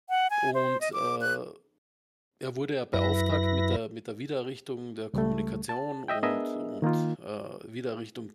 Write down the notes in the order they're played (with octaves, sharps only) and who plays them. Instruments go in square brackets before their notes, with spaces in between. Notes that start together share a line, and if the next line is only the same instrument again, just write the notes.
[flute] F#5
G#5
C5
D#5
D6
F#6
[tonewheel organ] F#2 E4 B4 A#6
[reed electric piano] C#2 G3 A3
A5
D#5 E5 G5
B3 D4 G#4 A#4 D#5 E5
D#3 A#3 D#4 F4